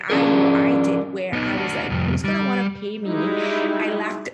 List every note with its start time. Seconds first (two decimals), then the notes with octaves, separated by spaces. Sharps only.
0.10 F3 C#4 D4 G#4 A#4
1.33 B3 D#4
1.57 D4 F#4
1.90 C2 F2
2.25 G3
3.06 G3 G#3 D#4 E4 F#4